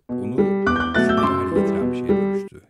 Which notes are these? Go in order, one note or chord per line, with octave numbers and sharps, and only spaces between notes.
B2
G3
E2 D6 F#6
G6
D6 F#6
B2 F#3 A3 F#6 A6
E6 G6
D6
F#2 C6 E6
E3 G3
B2
G3